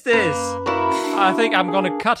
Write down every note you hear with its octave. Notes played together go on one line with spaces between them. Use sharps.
F#2 A#3 B4
A#3 E4 F#4
D4
G#4